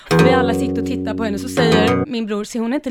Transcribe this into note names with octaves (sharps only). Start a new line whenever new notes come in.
E2
F#2
E2
F#2
B2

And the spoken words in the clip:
och vi alla sitter och tittar på henne så säger min bror, ser hon inte